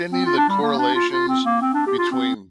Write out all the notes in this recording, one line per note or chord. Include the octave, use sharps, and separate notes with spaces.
C4
F4
D4
G3
A#3
D4
F4
F4
C4
A#3
C4
D4
G4
F4
C4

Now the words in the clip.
any of the correlations between